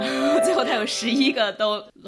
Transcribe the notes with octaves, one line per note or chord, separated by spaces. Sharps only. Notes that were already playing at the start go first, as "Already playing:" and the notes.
Already playing: C3 G4
D5
E5
D5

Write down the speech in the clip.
最后他有十一个都